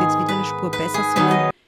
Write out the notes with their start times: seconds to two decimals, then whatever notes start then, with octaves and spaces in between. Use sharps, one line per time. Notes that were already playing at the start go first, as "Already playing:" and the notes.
Already playing: G#2 D#3 B3 G#4
0.29 B4
0.73 B4
0.94 G#4
1.16 D#3 F#3 B3 B4
1.31 D#5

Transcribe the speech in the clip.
wird es wieder eine Spur besser, sondern